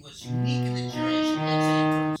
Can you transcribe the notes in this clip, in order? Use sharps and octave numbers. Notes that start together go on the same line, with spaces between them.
B2
D#4
D#3